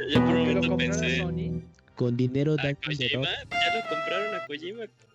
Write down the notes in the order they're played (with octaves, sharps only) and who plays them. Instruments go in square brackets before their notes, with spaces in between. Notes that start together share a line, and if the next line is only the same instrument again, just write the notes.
[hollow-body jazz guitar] B1 E2 B2 B3
[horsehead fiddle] F5
E5